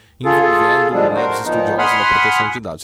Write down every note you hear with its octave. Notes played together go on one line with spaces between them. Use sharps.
F4 G#4 A4
D3 F3 G3 G#3 D4
F#4 A#4 C5
A#2 F3 B3 D#4
F#5 G#5 B5 C6 D#6 F6